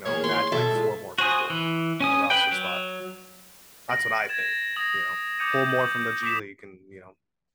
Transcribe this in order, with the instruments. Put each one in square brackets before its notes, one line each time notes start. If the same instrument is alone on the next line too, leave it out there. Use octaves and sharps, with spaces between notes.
[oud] E2 A#3 G#4 [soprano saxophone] C#5
[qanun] C#5 [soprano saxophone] C6
[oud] B2 [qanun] A4 [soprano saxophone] E5
[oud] G#3 F4
[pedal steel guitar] F#4 C5 G#5 D#6
E3
C#4 G#5 D#6
B4 G5
F#3
[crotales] A#6 D7 F#7
G#6 A6 E7
D#6 G#6 A#6 F#7
D6 D#6 G6 C#7 D#7
G6 F#7
D6 D#6 B6 E7